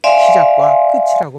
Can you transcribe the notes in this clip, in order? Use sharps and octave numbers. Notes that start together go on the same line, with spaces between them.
D5 E5 F5 G#5 C6